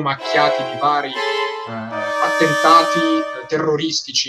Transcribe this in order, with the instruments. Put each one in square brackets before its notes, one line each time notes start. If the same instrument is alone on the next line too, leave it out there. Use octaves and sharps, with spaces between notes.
[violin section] E4 F#4 G#4 C5 E5
G5
G#4 A4 C#5 A5 B5 C6
[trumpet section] D#4 D5